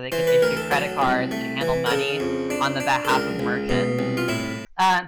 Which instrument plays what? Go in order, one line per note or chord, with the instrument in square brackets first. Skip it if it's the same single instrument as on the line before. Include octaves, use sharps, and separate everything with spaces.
[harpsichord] E3 C5
B4
D2 A#4
A4
F#3 A4
C2
A3
E3
A#4
C#3 A4
F2
D4
D4
A4
C#2 A#4
C#2
B2
C2
F4
A2 E4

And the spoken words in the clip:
they could issue credit cards and handle money on the behalf of merchants. Uh,